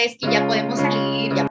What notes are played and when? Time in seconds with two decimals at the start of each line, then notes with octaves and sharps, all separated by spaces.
0.23 C#3 G#3 C#4 F4
0.77 C#3 G#3 C#4 F4
1.31 C#3 G#3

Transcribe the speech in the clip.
es que ya podemos salir, ya